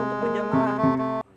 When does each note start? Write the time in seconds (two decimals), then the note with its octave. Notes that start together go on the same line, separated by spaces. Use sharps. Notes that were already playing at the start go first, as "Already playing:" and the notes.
Already playing: C3 G#3
0.23 A#3
0.53 C3 A3
0.65 G#3
0.77 A3
0.83 C3
0.98 A3